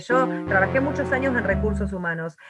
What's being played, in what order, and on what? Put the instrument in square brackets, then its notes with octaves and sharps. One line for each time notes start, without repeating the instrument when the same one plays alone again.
[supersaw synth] F3 [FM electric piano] D#4 F#4 C5
[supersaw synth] F2 C3 F#3
[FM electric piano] D2 G3 E5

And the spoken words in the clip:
yo trabajé muchos años en recursos humanos